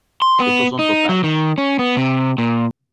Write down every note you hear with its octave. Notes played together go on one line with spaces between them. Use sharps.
C6
B3
D#4
F#3
D#3
C#4
B3
C3
A#2